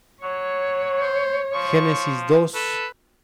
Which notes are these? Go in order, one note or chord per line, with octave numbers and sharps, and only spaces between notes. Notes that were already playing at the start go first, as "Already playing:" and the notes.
F#3 C#5
C5
F3 C#6
A4 B4